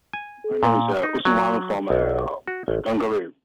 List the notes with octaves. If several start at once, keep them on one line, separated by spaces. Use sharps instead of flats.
G#5
A#2
D#4
F#3
B1
F#4
A1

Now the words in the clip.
My name is uh, Usman from uh, Gangare.